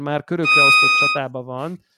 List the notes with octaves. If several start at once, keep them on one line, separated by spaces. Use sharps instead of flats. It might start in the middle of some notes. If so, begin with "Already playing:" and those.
D#6